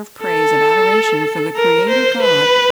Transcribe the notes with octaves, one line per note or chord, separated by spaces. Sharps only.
A4
A#4
C5
B4